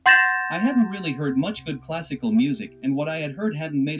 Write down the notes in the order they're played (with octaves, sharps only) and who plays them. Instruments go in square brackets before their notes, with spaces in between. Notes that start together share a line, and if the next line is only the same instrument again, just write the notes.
[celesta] F#5 C6 G6 A6 A#6 E7